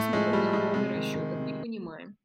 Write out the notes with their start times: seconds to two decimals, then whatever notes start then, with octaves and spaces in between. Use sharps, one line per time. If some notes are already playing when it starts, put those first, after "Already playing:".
Already playing: A2 A3
0.12 F3 G#3
0.33 F3 G3
0.53 F3 G#3
0.74 C3 G#3
0.94 D#3
1.14 D#3
1.35 C3